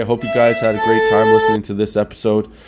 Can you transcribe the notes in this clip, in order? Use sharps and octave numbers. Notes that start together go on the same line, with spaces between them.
E5
A4